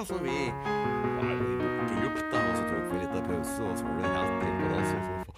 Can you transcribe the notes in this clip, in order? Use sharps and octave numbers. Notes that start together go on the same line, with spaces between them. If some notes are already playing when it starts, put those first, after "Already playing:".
F3
C#3
C#3
G#3 G#4 G#5
B2
B2
B2
B2
D#4
A#2
D#4
D#4
A#2 D#4 D#5
A#3
F3
C#4
A#2
C#4
C#4
A#2
C#4
F#2 C#4 C#5
A#3
F#2
D#3
F#2
F#2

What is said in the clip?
Så vi var i bukket djupt, da. Og så tok vi litt av pause, og så var det rett inn på dass. Og så